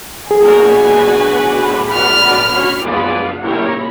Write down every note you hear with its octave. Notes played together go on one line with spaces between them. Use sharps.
G#4 G#5
F6